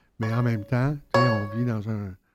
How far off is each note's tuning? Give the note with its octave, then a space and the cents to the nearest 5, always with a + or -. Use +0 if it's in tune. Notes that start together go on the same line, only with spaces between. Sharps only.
C#5 +20
C#5 +10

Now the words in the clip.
Mais en même temps, on vit dans un,